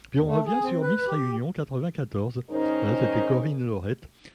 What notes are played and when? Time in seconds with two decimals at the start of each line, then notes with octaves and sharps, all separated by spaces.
0.15 E2
0.28 A3
0.46 G#4
0.63 C4
0.82 B4
0.95 B4
1.08 G4
2.50 G#2 D#3 C#4 D#4 A#4 C5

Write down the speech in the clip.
Puis on revient sur Miss Réunion 94. Là, c'était Corinne Laurette.